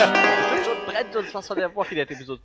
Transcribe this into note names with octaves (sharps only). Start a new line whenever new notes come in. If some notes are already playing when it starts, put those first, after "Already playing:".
Already playing: G3 B3 D#4
G4
G#4